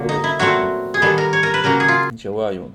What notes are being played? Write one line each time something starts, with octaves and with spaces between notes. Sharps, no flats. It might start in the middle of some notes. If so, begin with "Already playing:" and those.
Already playing: D3 F#3 A#3
D#4
E4
A#2 F#3 A3 C4 F#4
G#4
D#3 G3 B3 A4
A#4
C#5
A#4
B4
C#3 F#3 A#3 A#4
G#4
F4